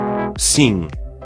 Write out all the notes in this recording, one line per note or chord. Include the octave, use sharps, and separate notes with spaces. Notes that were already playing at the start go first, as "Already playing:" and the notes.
Already playing: B2 G#3
E4